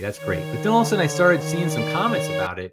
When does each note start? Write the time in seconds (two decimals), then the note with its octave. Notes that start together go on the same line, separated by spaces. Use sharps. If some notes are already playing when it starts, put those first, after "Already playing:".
0.16 D#3 C#5
0.79 D3 C#5
0.90 D#3
1.00 D3
1.34 D3
1.42 D#3 C#5
1.73 D5
2.04 D#3 C#5